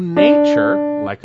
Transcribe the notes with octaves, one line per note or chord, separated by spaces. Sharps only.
D4